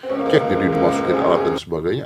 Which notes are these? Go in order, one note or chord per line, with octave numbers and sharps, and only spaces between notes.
C4
C#2 C#4
A#3
C#2 C4
C#2 A#3
C#3 G#3
C#2 A#3
C#2 A#3
C#3 C4
G#4
C#3 G4
G#4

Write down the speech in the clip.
cek jadi dimasukin alat dan sebagainya.